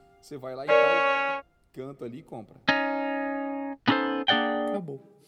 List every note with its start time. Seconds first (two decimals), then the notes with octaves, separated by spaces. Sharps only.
0.69 C#4 A#4 C#5 D5
2.69 C#4 D#4
3.88 B3 C#4 D#4 F#4 A4 C5
4.28 A#3 D4 G#4 D5 F#5 G5